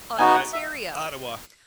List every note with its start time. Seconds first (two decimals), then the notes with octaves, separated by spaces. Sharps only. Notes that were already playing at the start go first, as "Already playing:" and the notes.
0.18 B3 D#4 F#4 G#5
0.35 F#5
0.53 E5